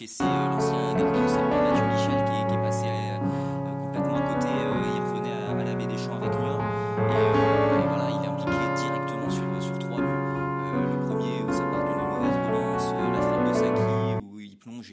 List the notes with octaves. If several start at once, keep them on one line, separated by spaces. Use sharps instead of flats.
C#3 F3 F#4
A3
C#3 F3 A3
B3
C#4
D4
A2 F#3 C#4
C#4
A2 F#3
C#3 F3
C#3 F3 D4
C#4
B3
G#3
B2 F#3 G#3
B2 F#3
A2 F3 G#3
G#3
A2 F3
G#3
A3
C#4
D4
C#3 F3
C#3 F3 F4
C#3 F#3
C#3 F#3 F4
F4
C#3 F#3 B3
A3
C#3 F#3 F4
D4
F#4
B3
B2 F#3 C#4
A3
F#4
B2 F#3 F4
D4
B3
A3
A2 F#3